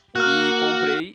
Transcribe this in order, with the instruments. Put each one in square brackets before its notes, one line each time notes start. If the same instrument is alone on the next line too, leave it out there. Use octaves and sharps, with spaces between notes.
[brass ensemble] A#3 [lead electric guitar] F#4 [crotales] F6 F#6